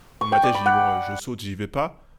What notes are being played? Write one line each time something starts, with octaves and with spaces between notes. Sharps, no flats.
C#6
G5
D5
B5
F#5